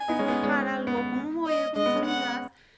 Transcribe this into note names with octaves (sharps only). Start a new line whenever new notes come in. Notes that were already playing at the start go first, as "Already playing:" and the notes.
Already playing: G#5
B3 D#4
G#3 C#4
B3
G#3 C#4
B3
B3
D#5
G#3 D#5
B3
G#3 C#4
F#5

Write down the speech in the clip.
festejar algo? ¿Cómo me voy a ir con mis amigas?